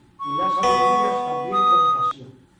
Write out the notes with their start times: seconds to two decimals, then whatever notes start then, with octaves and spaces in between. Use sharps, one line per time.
0.20 C#6
0.63 B3
1.52 D#6